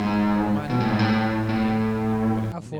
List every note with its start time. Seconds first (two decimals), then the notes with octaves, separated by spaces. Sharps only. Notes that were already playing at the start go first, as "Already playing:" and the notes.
Already playing: G#2
0.70 B2
0.80 A2
0.90 G#2
0.99 A2
1.49 A2